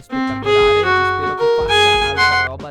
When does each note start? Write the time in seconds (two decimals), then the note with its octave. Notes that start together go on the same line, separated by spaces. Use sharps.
0.11 C4
0.44 G#4
0.85 F#4
1.39 A#4
1.70 G#4 G#5
2.16 F#5 C6